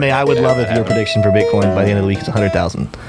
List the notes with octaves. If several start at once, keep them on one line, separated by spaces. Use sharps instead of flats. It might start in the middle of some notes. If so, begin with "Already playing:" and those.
C#5
A#4
E5
F#2
E5
A#4
F#2
E3
D#3
E4